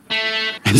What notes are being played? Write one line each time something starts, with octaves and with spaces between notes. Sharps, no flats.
A3